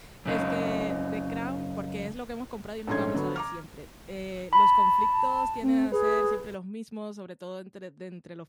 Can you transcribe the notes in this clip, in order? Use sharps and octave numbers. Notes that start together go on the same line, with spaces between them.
F#2 C#3 D#4
A#1 G#2 A3 C#4 C6 G#6
D3 F#3 B3
A#5 D6 F6
A5 B5
C4
G#4 B4